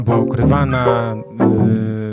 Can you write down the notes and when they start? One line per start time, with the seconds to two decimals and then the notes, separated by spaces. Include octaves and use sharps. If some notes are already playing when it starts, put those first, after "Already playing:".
0.09 C3 A#3 C#4 F4 G4 C5
0.41 D#2 A2 D3 D#3 G3 C4
0.69 D#6 G6 C7
0.86 G4 B4 C#5 A#5
1.40 G3 A#3 C4 E4 F#4 A4
1.58 G#2 B2 F#3 A3